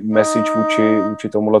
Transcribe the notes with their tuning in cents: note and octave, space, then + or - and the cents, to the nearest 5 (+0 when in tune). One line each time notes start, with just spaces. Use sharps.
D#4 +5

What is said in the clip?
message vůči, vůči tomuhle